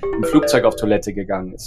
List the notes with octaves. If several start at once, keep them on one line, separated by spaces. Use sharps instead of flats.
G4
E4
B4
A4
D5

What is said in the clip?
im Flugzeug auf Toilette gegangen ist.